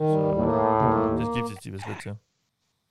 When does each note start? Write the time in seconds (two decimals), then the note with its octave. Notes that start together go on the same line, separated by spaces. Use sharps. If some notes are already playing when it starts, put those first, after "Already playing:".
Already playing: D#3
0.09 G3
0.23 D#2
0.37 A2 A#3
0.52 D#2
0.66 D#2
0.82 A#3
0.96 D#2
1.10 A#3
1.25 D#2